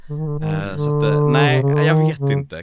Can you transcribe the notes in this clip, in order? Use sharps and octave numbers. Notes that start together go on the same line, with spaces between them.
D3
D#3
D3
D#3
D3
C3
C#3
D3
D#3
C#3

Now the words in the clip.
eh, Så att, eh, nej, jag vet inte.